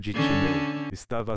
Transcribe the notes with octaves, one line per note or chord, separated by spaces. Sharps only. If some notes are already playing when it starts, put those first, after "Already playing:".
D3 C#4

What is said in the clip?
de Timeu, estava